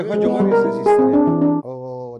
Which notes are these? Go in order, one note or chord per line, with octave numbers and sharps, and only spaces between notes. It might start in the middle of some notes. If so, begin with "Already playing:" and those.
G#3
B3
G3
A#4
E4
G#4
C4
D4
E3
D4